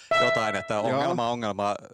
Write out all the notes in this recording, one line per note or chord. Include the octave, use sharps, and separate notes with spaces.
E5